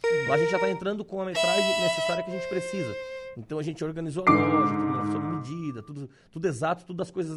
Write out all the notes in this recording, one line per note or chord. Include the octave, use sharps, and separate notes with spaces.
A#4
E5 B5
C5
G#2 D3 D6 C7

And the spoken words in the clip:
Uhum. Lá a gente já está entrando com a metragem necessária que a gente precisa. Então a gente organizou a loja, tudo sob medida, tudo, tudo exato, todas as coisas